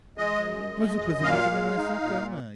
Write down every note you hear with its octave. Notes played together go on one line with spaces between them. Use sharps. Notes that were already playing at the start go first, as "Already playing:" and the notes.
G#3 D#5
F#2
G#3
F#2
A#2 F5
G#3
D#4
A#2